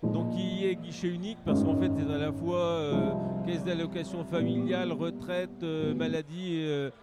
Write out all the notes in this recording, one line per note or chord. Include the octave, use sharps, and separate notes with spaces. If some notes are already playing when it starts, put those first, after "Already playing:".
A#2 F3 G#3
G#1 F#2 D#3 G#3 C#4
C2 C3 F3 G#3 C4
A#2 G3 B3
A1 G2 D3 F#3 B3